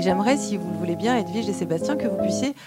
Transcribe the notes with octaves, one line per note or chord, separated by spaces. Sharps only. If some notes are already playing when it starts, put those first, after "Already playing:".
Already playing: F3 C4 E5
G#5
G#3
G#2
F3
C4
G#3 C5
D5
G#2 E5